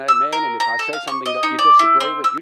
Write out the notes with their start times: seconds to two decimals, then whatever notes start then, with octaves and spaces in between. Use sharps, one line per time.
0.08 E6
0.32 A#4
0.60 A#5
0.79 A4
0.93 F5
1.07 C#6
1.26 D#5
1.43 D#4
1.59 D5
1.79 E4
2.00 C4
2.24 E6